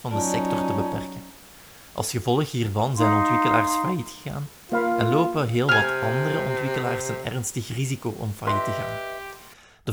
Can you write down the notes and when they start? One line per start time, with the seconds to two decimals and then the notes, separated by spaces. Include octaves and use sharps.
0.11 F#3 C#4 D#4 F4 D5 A5
2.97 D#4 F5 C6
4.72 A#3 F4 F5 B5
5.69 C3 G#5 F6
8.47 G4 B4 D#5 E5 C6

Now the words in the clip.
van de sector te beperken. Als gevolg hiervan zijn ontwikkelaars failliet gegaan en lopen heel wat andere ontwikkelaars een ernstig risico om failliet te gaan. De